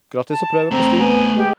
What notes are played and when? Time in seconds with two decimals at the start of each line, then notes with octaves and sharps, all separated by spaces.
0.31 A5
0.71 A3 C4 C5 A#5
0.99 B3 G#5
1.36 G#3 G4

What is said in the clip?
Gratis å prøve på Steam.